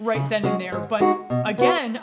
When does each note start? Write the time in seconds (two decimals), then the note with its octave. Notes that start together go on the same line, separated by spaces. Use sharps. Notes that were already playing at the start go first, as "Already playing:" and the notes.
0.15 C#3
0.43 G#3 C#4 F#4
0.72 G#2
1.00 G#3 D#4 F#4
1.30 B2
1.58 B3 F#4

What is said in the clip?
right then and there, but again,